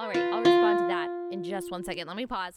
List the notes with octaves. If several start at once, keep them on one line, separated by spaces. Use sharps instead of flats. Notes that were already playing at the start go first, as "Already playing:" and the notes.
Already playing: B4
F4
F4